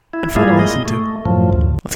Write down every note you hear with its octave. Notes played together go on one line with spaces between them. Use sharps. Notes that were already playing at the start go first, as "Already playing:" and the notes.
E4
G#2 G3 A#3 E4 F4 G#4
D#5
A3
F#2 A2 F3
D2